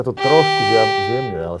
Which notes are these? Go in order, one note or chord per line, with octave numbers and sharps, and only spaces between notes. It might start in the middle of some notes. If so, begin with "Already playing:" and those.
G4